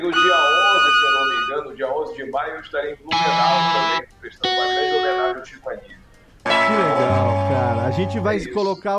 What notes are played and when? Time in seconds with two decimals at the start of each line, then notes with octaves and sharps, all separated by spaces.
0.13 D#6 F#6
3.12 E4 G#5
4.45 F#4
6.46 A2 C#4 E5
7.10 G2